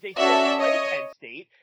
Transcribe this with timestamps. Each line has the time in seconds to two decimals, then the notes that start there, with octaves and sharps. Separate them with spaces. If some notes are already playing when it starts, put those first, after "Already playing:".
0.15 C#4 F#4 A4 D5 E5
0.58 C#5 D#5